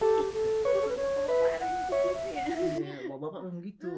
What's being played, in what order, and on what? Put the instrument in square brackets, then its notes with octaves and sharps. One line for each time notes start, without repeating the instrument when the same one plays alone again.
[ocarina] G4 [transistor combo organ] A4
[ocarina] A4
[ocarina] B4 [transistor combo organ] C#5
[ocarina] G4
A4
B4
C#5
[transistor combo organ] B4 [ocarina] E5
[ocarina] F#5
[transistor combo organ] C#5 [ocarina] E5
[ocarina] E5
F#5
F#5
E5